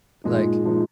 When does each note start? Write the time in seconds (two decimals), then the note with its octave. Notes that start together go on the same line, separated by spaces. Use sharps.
0.24 A#2 F3 G#3 D#4
0.63 A#2 F3 G#3 D#4